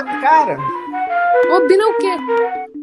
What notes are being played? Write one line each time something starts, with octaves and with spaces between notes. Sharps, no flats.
G#5
A#5
C6
B5
F#5
F5
B4
A#4
B5
A#4
F#5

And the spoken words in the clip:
Cara. O Obina é o quê?